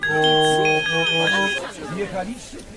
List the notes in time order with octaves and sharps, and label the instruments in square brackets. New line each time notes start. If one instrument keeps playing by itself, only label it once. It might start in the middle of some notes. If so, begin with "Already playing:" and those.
[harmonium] D#3 [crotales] G#6
[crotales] G7
G#6
D#7
[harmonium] E3 [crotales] G#6
[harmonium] E3 [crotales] G7
[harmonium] G3 [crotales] G#6